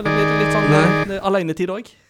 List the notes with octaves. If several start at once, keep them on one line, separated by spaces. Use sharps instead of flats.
D#3 G#4 D5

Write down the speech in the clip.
Eller blir det litt sånn uh, alenetid òg?